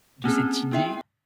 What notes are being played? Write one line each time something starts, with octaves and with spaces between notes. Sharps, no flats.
A#3 C4 C#4 G#4
B3 E4 E5 G5